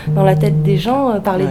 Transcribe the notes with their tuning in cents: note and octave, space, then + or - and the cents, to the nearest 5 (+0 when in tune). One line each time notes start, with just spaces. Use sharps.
D#3 -35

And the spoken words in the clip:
dans la tête des gens, euh, parler Ouais.